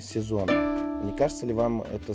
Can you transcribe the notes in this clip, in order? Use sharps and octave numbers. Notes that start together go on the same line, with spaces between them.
D4 E4 D5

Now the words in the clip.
сезона. Не кажется ли вам это